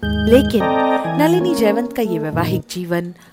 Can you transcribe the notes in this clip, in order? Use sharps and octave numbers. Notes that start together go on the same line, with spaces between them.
D#2 G#2 G#3 G6
C4 A4 D5 D#5 G5 A#5
E3 G#5
A#3 C#4
A3
F#2 A#2 D#3